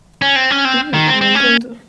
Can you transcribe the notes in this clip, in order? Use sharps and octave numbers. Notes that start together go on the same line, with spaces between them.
C#4
C4
C#4
C4
D#3
C4
C4
C#4